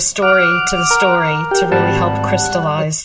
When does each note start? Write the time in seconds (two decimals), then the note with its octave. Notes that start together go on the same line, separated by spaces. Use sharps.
0.22 F#5 D6 F6
0.91 A#4
1.51 G4 G5
1.72 G#1 G3 F#5 A5